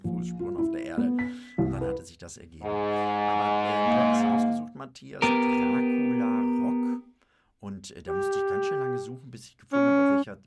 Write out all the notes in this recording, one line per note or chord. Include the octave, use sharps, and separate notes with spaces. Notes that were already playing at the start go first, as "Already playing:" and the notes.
A#1
F4
E4
B3
B6
C2
B4
G#2
A#3
B3 G4 A#4
G4
C#4